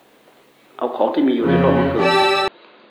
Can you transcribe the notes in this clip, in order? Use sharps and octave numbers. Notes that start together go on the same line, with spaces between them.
F2 C#3
G4 D5 A5 E6